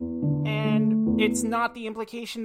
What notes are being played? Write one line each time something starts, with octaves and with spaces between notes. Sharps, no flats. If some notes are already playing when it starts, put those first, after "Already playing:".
Already playing: E2
D3
A3
E2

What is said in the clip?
And it's not the implication